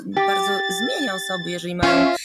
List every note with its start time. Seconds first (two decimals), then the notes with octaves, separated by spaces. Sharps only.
0.17 G4 A6
1.83 C#4 F4 E5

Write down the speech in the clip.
bardzo zmienia osoby, jeżeli mają